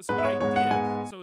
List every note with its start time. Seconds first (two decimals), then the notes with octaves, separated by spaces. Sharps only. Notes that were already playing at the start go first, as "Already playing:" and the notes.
0.09 G#2 G#3 B3 B4
0.18 E5
0.24 C#5
0.40 G#2 G#3 B3 C#5
0.56 F#5
0.70 G#2 G#3 B3 G#5